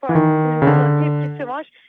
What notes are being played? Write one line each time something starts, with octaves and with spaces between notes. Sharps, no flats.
E3
D#3
C#3
D3